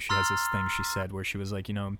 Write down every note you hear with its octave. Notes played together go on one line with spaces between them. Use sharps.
A#5 C6 E6 F6 A6 C7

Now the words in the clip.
She has this thing she said where she was like, you know,